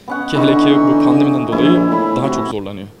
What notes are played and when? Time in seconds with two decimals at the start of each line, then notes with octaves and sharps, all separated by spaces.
0.08 B3 C#4 F#5
0.35 D3 E3 D#4 C#6
1.52 A#1 E4
1.92 A2 B5
2.24 C3 F#4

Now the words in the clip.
Ki hele ki bu pandemiden dolayı daha çok zorlanıyor.